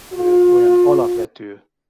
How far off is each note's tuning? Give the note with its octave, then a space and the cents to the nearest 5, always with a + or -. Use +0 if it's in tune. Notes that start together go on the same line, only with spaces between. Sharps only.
F4 +35